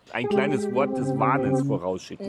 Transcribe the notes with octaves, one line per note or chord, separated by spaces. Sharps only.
G#4
G#3 G4
G#3
C4
C#3
C4
C#3